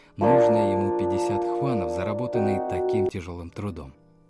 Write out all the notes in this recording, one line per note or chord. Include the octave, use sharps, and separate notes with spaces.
F3 A#3 D4
C4 D#4 F#4